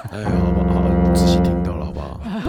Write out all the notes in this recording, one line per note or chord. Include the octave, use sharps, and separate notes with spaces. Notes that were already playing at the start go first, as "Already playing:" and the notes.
C2 F2